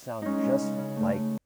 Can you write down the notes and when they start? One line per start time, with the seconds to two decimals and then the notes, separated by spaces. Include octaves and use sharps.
0.22 G#3 C#4 D#4
0.42 G#3
0.61 C#3
0.78 C#3
0.96 A3
1.13 A3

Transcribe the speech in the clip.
sound just like